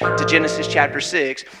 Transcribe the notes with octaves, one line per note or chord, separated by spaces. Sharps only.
A1 F3